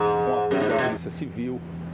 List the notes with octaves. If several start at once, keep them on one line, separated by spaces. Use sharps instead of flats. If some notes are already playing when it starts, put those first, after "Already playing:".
Already playing: G#2
F#2
G#2
A2
B2